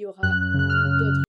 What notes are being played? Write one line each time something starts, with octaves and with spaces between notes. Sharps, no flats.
F#2 F#6
C#3 F#6
F6
C#3